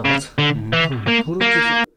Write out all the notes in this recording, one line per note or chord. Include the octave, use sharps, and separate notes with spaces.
C#3
D3
E3
A#3
A#3